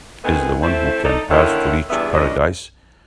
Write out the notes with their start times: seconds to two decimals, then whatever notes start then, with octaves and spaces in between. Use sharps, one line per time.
0.24 D#3 G#3 A3 B3 C4 D#4
0.63 A3 C4 E4
1.04 D#4 A4 D5
1.30 D3 D#3 A#3 C#4 E4
1.90 E2 G2 B3 G#4 D5 E5
2.13 E2 A#2 G3 C#4 D4 D#5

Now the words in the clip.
is the one who can pass to reach paradise,